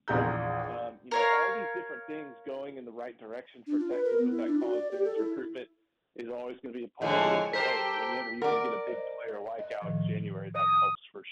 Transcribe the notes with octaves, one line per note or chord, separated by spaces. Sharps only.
A#1 E2 G#4 A#5 G6
A#4 C#5 F5
D4
F4
B4
A#4
B3
E4
D4
F#4
D5
G4
A4
E4
A2 D3 F3 G#3 G#5 C#6
G4 A4 A#4 C5 G5 B6
A#4 D5 F#5
C5 D#5
D#5
A2 D#3 F3
D#6